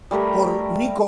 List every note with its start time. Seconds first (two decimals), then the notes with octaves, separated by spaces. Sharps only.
0.11 G3 A3 G4 A#4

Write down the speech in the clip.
por Nico